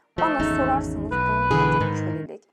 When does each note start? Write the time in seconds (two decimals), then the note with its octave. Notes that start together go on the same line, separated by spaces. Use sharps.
0.18 F3 A3
0.40 G#1 E2 C#3 D#4
1.12 B1 B4
1.51 D3 E3 G#4
1.81 G#2 D#3